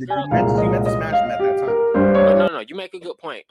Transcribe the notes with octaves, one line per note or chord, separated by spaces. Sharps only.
G#5
C2 A#2 G#3 F5
D#5
D#5
F5
G4
A#4
G2 G3 C5
C#5